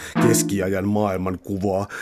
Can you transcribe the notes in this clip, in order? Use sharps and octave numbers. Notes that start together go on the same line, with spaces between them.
E3 A3 A#3 D4 D#4 F4